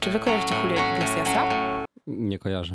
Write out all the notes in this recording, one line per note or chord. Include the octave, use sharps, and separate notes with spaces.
A2
F#3 C#4 F#4
A2
F#3 C#4 F#4
A2
F#3 C#4 F#4
A2